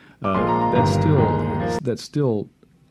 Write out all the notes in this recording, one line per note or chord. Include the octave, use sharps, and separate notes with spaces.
D6
A#1 A#2 F3 G#3 C6
A#5
A#5
G1 G2 D#3 A#5
D#2 D#3 G#3
F3 A#3